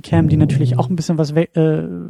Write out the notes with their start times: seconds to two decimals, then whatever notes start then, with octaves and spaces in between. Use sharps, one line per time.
0.12 F#2
0.21 C#3
0.31 A2
0.40 C#3
0.50 B2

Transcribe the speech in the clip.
Cam, die natürlich auch ein bisschen was we äh,